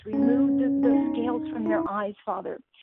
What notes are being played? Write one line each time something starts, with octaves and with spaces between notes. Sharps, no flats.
C#4
B3
C#4
D#4
E4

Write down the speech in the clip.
Remove the, the scales from their eyes, Father.